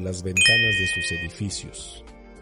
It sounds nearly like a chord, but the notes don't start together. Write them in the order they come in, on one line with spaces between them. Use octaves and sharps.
D#7 G7 A#6